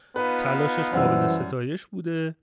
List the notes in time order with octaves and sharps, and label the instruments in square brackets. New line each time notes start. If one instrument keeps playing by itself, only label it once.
[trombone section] B3 D#4 F4 [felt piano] B4
[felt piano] F#2 G3 [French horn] E3 [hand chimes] C5 F#5 E6